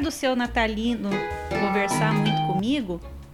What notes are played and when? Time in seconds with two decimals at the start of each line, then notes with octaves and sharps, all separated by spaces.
1.11 G#4 B4
1.51 G3 A4
1.91 D#3 A#4 B5
2.11 G#4
2.26 G5